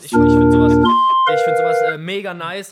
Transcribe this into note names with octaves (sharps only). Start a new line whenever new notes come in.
D#2 A#2 D4 A#4
C6
A#4 B4 F5